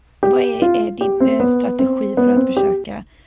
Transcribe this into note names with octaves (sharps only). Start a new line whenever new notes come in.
G4
F4
G4
C4
B3
C4
B3
C4
G4